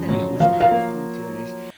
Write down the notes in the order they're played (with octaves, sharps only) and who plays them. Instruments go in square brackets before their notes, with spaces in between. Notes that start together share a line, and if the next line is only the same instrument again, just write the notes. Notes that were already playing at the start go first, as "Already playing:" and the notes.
Already playing: [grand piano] C#3 F3
F#3
[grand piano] F3 [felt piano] F5
[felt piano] F5
[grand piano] A#3